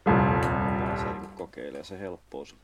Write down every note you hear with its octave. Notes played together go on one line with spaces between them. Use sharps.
D#1 C2 F2